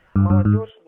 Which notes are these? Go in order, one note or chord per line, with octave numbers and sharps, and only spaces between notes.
G2
G2
G#2